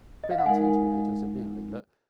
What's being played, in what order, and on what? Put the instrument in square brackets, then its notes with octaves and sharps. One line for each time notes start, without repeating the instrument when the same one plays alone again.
[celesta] D#5
F5
F#5
[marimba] G#3 D#4 A#4 [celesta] G#5